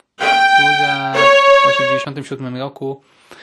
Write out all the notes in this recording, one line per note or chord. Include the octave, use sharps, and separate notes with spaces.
G5
C#5